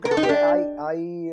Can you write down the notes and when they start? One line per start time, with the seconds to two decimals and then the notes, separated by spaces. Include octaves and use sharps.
0.05 A#4
0.11 A4
0.17 D#4
0.23 G4
0.29 D4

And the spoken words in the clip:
creo que hay, hay